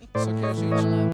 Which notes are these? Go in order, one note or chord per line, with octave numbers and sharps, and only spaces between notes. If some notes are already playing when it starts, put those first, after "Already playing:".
A2 C5 D5
C#5 D#5
E3
C#5 D#5